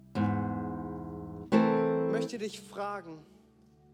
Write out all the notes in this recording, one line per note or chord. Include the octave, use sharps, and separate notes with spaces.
E2 G#2
E3 A3 C4 A4 A#4